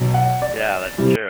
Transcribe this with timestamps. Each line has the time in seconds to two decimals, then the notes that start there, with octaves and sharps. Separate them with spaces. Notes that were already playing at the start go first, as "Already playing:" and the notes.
Already playing: B1 B2 F#3
0.14 F#5
0.42 D5
0.98 C3 E3 G3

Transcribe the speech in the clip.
that's true.